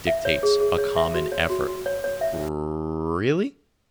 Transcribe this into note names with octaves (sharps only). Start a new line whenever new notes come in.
E5
C#5
G#4
G#4
C#5
E5
F#4
C#5
F#4
F#4
C#5
C#5
E5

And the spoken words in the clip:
dictates a common effort. Really?